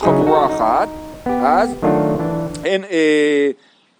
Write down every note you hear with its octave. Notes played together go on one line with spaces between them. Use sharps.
C#3 F#3 D#4 E4 G#4
D#4 F#4 A4
D#4
B3 G4
D#3 F#3 A3 D4 F4 F#4
E3 D4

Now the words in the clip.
חבורה אחת, אז אין, אה,